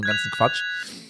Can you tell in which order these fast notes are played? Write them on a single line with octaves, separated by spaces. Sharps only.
G#6 F#6 B6 F7